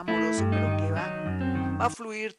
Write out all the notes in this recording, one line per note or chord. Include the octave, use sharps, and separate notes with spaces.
A3 E4
G2
D#4
D#3
F#3 D#4
F#2
C4
D#3